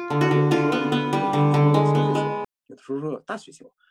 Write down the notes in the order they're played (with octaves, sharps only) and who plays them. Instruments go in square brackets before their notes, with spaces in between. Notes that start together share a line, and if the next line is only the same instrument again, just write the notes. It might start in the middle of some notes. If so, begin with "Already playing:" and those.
Already playing: [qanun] F4
D3
F#4
D3
D3 F4
B3
B3
G3
D3
D3
G#3
B3
G#3